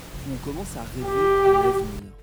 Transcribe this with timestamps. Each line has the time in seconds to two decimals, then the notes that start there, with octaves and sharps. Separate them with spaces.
0.14 F1
1.04 G4